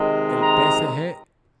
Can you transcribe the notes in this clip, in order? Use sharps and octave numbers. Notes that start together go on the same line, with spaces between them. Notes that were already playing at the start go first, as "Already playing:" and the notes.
Already playing: C3 D#3 G#3
A#5